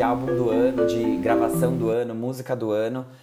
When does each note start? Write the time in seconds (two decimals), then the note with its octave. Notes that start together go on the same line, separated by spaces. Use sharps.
0.02 C4
0.27 F4 B4
0.52 C4
0.78 F4 A4 D5
1.04 C4
1.28 E4 G4 D5
1.54 E3